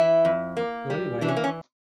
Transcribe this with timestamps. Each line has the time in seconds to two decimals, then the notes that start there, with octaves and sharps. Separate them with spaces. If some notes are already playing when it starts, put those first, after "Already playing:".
Already playing: E3 E4
0.25 F2
0.57 A#3
0.90 G3
1.21 E3 D4
1.28 C#4
1.36 A#3
1.44 C#4